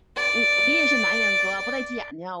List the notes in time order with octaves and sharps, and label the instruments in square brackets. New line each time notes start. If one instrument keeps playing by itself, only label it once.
[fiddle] D5